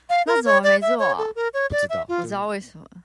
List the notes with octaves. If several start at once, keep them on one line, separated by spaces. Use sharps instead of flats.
F5
A#4
C#5
D5
E5
C#5
A4
A#4
C#5
D5
E5
F4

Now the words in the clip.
那怎么没做啊？不知道，我知道为什么。